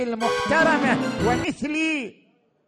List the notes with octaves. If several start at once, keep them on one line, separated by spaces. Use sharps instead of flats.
G#4 B4 G5 C#6 G6
G#3
D#3 A3 B3 C#4 D4
C3 F#3 A3 A#3 C4
C5 F6
A1 D#2 A2 E3 F#6 B6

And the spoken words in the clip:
المحترمة ومثلي